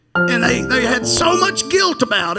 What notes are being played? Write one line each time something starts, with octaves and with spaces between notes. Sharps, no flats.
F3 F6
C2
A3
A#2
A3 D6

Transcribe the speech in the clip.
and they, they had so much guilt about